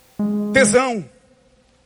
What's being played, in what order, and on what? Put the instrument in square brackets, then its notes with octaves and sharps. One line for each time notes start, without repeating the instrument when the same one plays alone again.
[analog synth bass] G#3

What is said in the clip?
tesão,